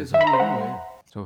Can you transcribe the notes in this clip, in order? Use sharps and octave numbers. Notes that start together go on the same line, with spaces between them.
E5
B5
A#5
C5
F#5